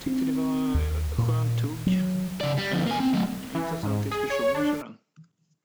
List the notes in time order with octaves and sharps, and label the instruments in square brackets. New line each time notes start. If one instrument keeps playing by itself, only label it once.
[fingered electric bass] C4
D#2
A#2
F#3
[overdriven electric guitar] C#3 D5
G3
D3 F3
A#3 G#5
C4
F#3 A3
[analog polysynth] E3
G#2
G#4
C#5
D4